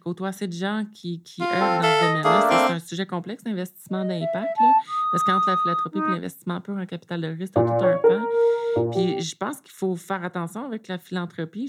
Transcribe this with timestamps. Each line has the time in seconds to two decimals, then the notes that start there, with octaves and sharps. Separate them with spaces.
1.40 F4
1.60 C4 A4
1.83 A4 E5 F5
2.02 D#5
2.24 A3 A#3 D4 G#4
2.50 C4
3.90 D#5
4.20 E5
4.40 E5
4.56 A5
4.87 D#6
5.92 D#4
7.56 A#2
7.83 C#5
8.04 A#4
8.76 A#2
8.95 G4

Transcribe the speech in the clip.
côtoie assez de gens qui, qui œuvrent dans ce domaine-là. C'est un sujet complexe, l'investissement d'impact, parce qu'entre la philanthropie et l'investissement pur en capital de risque, tu as tout un pan. Puis je pense qu'il faut faire attention avec la philanthropie.